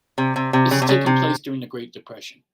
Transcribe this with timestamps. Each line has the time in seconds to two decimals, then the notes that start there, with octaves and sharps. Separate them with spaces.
0.18 C3
0.36 C3
0.53 C3
0.71 C#3
0.82 C3
0.89 C#3
1.06 C3